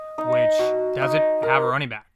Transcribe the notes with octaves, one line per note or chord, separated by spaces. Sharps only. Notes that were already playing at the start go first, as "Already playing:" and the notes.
Already playing: D#5
D#4
F#4
D#4
A#4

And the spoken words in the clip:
which doesn't have a running back.